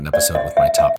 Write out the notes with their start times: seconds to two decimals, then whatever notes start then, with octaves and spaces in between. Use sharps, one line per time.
0.13 D5
0.35 D#5
0.57 E5
0.78 E5